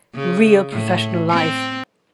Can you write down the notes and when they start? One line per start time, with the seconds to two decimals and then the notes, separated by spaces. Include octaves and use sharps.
0.15 C#3
0.72 A2
1.30 C4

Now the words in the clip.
real professional life,